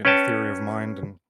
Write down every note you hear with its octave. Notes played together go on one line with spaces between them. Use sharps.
C#4 B4 C#5 G5 A5